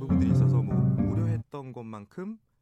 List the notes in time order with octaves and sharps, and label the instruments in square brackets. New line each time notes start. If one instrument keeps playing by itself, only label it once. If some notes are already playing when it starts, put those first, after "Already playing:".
[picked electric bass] F2 F#3 A#3 C4
G2 C3 F3
A2 C3 F#3 G#3
D1 G2 A#3
A2